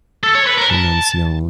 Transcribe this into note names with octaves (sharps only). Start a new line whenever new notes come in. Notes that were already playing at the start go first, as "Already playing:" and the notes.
A4
C#5
B4
A#4
A5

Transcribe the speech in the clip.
czyniąc ją